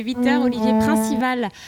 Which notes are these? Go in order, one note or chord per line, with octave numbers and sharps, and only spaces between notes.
B3
A3